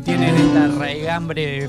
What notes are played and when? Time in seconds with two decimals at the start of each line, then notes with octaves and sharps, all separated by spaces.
0.08 C3 C4
0.18 F3 F4
0.27 E3 E4
0.36 D3 D4